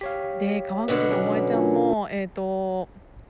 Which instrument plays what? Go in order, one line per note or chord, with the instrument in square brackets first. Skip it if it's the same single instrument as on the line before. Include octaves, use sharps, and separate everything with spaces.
[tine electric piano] G4 C#5 F5 [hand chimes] B6
[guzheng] B2 D3 [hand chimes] B4
[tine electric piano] F#3 C#4 [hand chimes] D4
[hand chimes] F4 A#4 G#5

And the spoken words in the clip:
で川口智恵ちゃんも、えーと